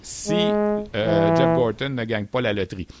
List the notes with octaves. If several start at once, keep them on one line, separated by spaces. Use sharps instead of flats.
G#3
E3